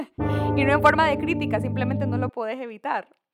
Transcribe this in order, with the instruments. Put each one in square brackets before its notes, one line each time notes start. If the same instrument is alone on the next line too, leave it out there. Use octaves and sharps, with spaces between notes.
[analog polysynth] D#2 G#2 D4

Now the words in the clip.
y no en forma de crítica, simplemente no lo puedes evitar.